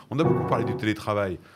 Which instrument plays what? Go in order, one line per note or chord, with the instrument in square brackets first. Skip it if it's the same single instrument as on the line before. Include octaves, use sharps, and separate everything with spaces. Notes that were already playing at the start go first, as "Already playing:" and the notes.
[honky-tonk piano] F#1 F2 A#2 B3 F#4 C#6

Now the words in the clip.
On a beaucoup parlé du télétravail.